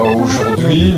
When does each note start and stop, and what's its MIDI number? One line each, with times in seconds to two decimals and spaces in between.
0.05 0.14 81
0.19 0.37 60
0.41 0.55 69
0.58 0.73 52
0.79 0.90 41